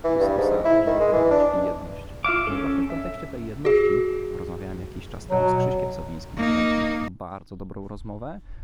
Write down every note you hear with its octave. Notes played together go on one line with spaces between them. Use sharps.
E3
G2
G#2
E4
D#3
G#3
E3
D4
F4 E5 F5 D6
C#4 A4
E5
F#4 G#4
B2 F#3
A#3 D#4